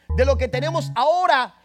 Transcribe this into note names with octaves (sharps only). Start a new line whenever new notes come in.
D#2
C#3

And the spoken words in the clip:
de lo que tenemos ahora